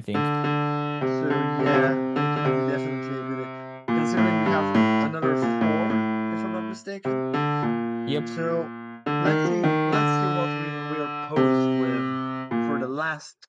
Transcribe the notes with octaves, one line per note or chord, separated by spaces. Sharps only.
D3
D3
C3
D3
C3
D3
C3
C3
D3
D3
C3
A#2
A2
G2
A2
C3
A#2
A2
A2
C3
D3
A#2
D3
D#3
F3
D#3
D3
C3
A#2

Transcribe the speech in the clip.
think. So, yeah, it would be definitely a good. Considering we have another four, if I'm not mistaken. Yep. So, let's see. Let's see what we we are posed with for the last